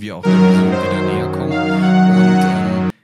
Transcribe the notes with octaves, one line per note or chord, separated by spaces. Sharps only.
F#2 D#3 F#3 A#4
C5
F5
F#5
F#2 D#3 F#3 F#5